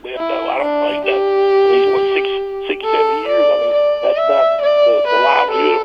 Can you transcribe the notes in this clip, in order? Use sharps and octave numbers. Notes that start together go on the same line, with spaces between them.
E4
D4
G4
A4
D5
D5
E5
D5
B4
A4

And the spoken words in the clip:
left. No, I don't think no. I mean he's what six six seven years. I mean that's not the the livelihood of